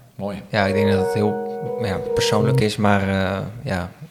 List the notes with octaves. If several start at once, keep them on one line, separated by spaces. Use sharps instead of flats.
C#5
A#4
A#4
F#5
G#3
B4
A#4
C3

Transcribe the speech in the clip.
Mooi. Ja, ik denk dat het heel ja, persoonlijk is, maar eh, ja,